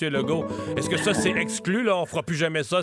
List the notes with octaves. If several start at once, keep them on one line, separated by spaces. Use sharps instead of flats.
A3 B4
C#5
B4
D#4 C#5
B4
C#5
D#3 B4
C#5
B4
D#3 C#5
B4
C#5
A3 B4
C#5
B4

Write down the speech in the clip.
Legault. Est-ce que ça, c'est exclu? Là? On fera plus jamais ça.